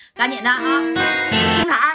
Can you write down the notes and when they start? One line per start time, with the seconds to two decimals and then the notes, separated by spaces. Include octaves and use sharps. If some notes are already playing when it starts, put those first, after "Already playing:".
0.17 G4
0.56 A#3 E4
0.96 D#4 F#4 B4 C5
1.32 F2 D#3 F3 A3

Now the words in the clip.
赶紧的啊，清场，